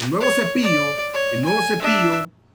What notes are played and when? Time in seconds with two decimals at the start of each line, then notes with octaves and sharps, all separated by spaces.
0.20 C#5
0.63 D5
1.13 C#5
1.45 G#5
1.81 D4 E5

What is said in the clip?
El nuevo cepillo, el nuevo cepillo